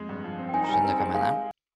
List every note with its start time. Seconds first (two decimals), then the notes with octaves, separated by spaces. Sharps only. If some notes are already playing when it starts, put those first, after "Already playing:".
Already playing: F2 G#3
0.09 G2
0.24 F3
0.39 C4
0.49 G5
0.54 D#4 G#5
0.64 A#5
0.69 G3
0.74 G#5
0.84 C4 A#5
0.99 G#4 G#5
1.15 G#3 F5